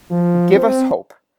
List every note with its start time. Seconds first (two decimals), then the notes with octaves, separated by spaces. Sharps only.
0.11 F3
0.54 C4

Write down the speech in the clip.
give us hope.